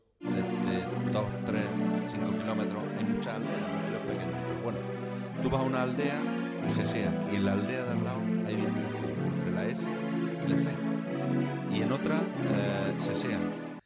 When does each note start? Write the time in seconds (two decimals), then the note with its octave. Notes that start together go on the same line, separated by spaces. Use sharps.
0.19 B2 F#3 A#3 D4 F4
0.83 B2 G3 B3
1.46 B2 F#3 A3 D4
2.10 F#3 A3 D4
2.74 D3 G3 A#3
3.37 E3 G#3 C#4 E4 G4
4.02 B2 F#3 B3 E4
4.65 B2 G3 B3
5.29 E3 G#3 C4
5.92 F3 A#3 C#4 F4
6.56 A2 E3 G3 B3 E4
7.19 G3 B3 E4
7.84 A2 F3 A3
8.47 A2 F#3 B3 D#4 G4
9.11 C#3 F3 A3
9.74 E3 A3 C#4 F4
10.38 C#3 E3 A3 C#4
11.02 C#3 F#3 B3 E4
11.65 F#3 A3 D4 G4
12.29 C3 E3 G#3 C#4 F4
12.93 E3 G#3 B3 D4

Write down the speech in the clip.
de, de 2, 3, 5 kilómetros, hay muchas aldeas, núcleos pequeñitos. Bueno, tú vas a una aldea y sesean, y en la aldea de al lado hay distinción entre la S y la C. Y en otra eh, sesean.